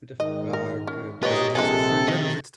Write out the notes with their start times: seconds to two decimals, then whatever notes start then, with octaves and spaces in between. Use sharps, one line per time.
0.20 G#2 D#3 D#5
0.53 A#4
0.87 C#4
1.23 G#2 F4 G4 A#4 B4 C#5 D#5
1.55 A#1 C3 G#3 D4 G#4 A4
2.08 D#3 D#4